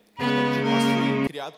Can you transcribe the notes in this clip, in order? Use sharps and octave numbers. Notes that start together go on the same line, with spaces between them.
C#3 G#3 B3 B4
A#3 A#4